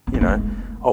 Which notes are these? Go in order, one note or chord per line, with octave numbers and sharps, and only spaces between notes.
B3
C4
A#3
G#3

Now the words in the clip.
You know, oh